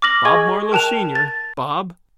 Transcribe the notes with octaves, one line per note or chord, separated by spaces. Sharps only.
D6 F6 A#6 F#7
G#4 D#5 G#5 C#6 G#6
A#4 G5 A5 F#6 F7
A6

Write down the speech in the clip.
Bob Marlowe Sr., Bob,